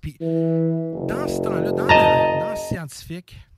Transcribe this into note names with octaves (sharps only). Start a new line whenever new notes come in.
E3
F#1
D#5 A5 A#5